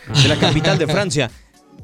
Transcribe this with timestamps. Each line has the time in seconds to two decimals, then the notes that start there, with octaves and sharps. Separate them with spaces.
0.10 A2
0.25 A2
0.33 D3
0.39 B2 D#3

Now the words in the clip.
de la capital de Francia.